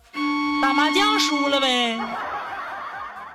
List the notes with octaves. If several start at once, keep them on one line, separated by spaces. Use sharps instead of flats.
D4 C#6